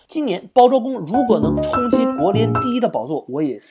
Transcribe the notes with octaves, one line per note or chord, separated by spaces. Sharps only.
F#5
A3
D2
D#5
E6
C4
F5
A#1
E6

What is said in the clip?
今年包装工如果能冲击国联第一的宝座，我也。